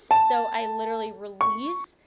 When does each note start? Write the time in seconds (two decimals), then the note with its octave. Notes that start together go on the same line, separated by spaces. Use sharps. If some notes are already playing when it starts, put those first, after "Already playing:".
0.11 A5
1.41 C#6